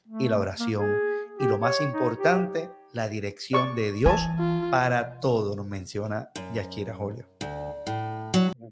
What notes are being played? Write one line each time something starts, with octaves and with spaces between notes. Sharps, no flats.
A3
A#3
G#4
G4
C#5
D#4
G4
D5 C#6
E3 G#5 A5
F4
F#2
D2
A2
F#3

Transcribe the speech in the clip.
y la oración. Y lo más importante, la dirección de Dios para todo, nos menciona Yachira Julio.